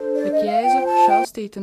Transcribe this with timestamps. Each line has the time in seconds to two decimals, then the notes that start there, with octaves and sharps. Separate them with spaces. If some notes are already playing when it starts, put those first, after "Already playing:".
Already playing: D4 A4 C5
0.16 D5
0.32 D#5
0.47 F5
0.62 F4 C5 G5
0.86 A5
1.09 G5